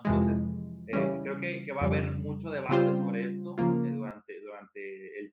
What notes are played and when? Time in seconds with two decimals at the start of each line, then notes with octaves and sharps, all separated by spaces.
0.05 F2 C3 E3 G#3
0.93 C#3 E3 G3 C#4
1.81 F2 C#3 G3
2.69 C#3 G3 C4 F4 C5
3.58 C#3 F3 A#3 F4